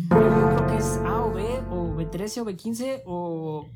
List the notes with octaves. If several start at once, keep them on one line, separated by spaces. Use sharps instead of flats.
F#1 B1 F3 A3